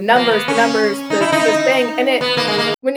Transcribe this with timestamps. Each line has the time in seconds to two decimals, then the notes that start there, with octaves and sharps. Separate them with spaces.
0.16 A#3
0.31 B3
0.48 C#4
1.10 D#4
1.21 E4
1.32 D#4
2.21 B3
2.37 A#3
2.48 G#3
2.58 A#3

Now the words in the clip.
numbers, right. the numbers, the this thing. And it when